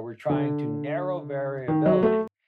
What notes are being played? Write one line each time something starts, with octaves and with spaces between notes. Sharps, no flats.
D3
D#3
F#3
A3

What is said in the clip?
we're trying to narrow variability.